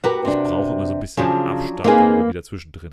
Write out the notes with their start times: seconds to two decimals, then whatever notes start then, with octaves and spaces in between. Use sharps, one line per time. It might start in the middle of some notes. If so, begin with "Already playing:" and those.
0.04 F#4 G4 A#4 B4
0.25 C3 D4
1.17 C#3 F3 F#3 D4
1.84 A#3 C4 D#4 G#4 B4